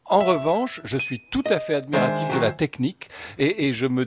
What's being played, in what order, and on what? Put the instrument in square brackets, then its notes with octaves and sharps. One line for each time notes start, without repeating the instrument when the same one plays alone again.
[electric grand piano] E5
D#7
[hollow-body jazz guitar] D#5
[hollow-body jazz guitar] D#3 G#3 D4 [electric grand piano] C5 E5 G#5
[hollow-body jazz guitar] D#3 F#3 G4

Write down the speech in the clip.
En revanche, je suis tout à fait admiratif de la technique et, et je me